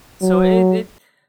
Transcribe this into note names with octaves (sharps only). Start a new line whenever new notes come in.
F#3